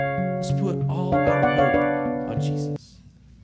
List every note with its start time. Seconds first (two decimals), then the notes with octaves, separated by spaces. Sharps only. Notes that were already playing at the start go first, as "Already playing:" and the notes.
Already playing: C#3 C#5 F5
0.18 F#3
0.50 C#3
0.81 C#3
1.12 D4 C#5 F5
1.27 B4 D5
1.42 B3 D5 F#5
1.58 C#5 F5
1.74 D4 B4 D5
2.06 B3
2.37 D3